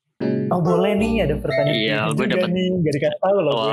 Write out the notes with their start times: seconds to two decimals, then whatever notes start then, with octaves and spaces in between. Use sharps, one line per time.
0.20 A#2 C#3 F#3 G#3 D#4
0.65 F#4 A4 E5
0.98 A#1 G3 A#3 D4
1.49 C3 E5 A#6 C7 C#7
2.17 G#3